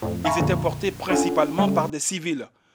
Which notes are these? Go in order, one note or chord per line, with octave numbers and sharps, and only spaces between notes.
F2 A2
E5 F5 G#5 A#5 B5 C#6
A#1 F2 A#2 D3
C#4 D4 F4 A4 F#5 G#5
C#3 G3 A3